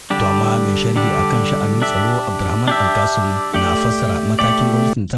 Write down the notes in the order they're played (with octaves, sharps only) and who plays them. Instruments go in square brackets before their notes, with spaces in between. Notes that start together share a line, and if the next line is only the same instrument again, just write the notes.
[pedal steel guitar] D3 G3 D4 G4
D3 G3 D4 G4
D4 G4 E5
D4 G4 E5
A3 G4 D5
A3 G4 D5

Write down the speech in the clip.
To amma mai sharhi a kan sha'anin tsaro Abdulrahman Alkasum na fassara matakin gwamnatin ta